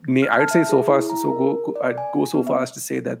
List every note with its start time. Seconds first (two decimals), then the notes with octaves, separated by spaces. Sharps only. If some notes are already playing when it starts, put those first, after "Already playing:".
0.22 F6
0.39 A5
0.51 E5
0.69 G#4
0.88 E4
1.10 A#5
1.27 A#4
1.76 D5
1.98 G#5
2.34 B3
2.47 E5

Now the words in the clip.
I'd say so far so go, go I'd go so far as to say that